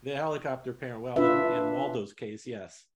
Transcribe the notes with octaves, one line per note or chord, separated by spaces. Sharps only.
D4 F4 B4 E5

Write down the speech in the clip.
The helicopter parent. Well, in in Waldo's case, yes.